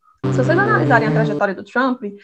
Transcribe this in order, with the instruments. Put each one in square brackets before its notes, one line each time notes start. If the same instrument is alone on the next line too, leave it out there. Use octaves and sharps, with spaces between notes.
[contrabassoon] G2 [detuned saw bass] C3
[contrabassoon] F#2
G2
F#2
G2
A#2
D3
[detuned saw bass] D#3